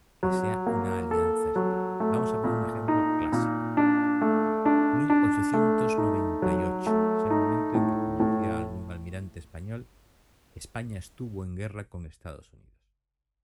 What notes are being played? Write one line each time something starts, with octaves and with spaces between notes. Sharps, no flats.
F#3
A#3
A4
F#3
A3
A#2
D#4
A#2
D4
A3
D4
D4
A3
D#4
F#3
A3
D#4
A2
A2